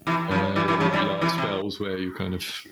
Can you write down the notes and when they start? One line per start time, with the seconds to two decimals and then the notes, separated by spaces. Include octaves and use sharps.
0.07 C3 E3
0.31 C#3 F3
0.56 E3 G3
0.68 C3 E3
0.80 C#3 F3
0.93 E3 G3
1.22 C3 E3
1.38 C3